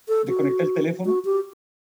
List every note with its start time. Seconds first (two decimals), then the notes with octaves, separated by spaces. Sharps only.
0.08 A4
0.28 F#4
1.05 F#4
1.25 G4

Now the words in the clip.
desconecté el teléfono.